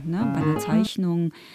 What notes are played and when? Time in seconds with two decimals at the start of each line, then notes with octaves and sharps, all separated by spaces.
0.21 C#3
0.41 D#3
0.56 G#4
0.71 A3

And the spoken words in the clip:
Ne? Bei einer Zeichnung